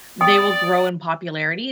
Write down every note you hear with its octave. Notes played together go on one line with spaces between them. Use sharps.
D5 G5 D#6